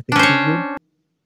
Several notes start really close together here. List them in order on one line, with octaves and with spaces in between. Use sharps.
D4 C#4 C5 C#5